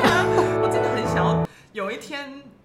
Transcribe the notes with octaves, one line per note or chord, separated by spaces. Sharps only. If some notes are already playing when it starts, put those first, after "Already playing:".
Already playing: B1 A2 E3 B3 F#4 A4
E4 A4
A4 D5
F#5
B4 E5
E2 E3 B3 A4 D5